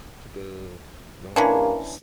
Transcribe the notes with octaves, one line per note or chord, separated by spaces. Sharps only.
E3 A#3 C#4 D4